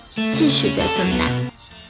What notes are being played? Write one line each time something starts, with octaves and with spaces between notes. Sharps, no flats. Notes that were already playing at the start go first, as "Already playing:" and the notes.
A3
C#3
C#3
C#4
A4
F#3
B3
B2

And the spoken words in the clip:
继续在增大。